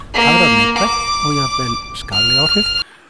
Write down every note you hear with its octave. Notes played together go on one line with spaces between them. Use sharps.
A#3
D6
F6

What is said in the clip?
aðrar neikvæð og jáfnvel skadleg áhrif.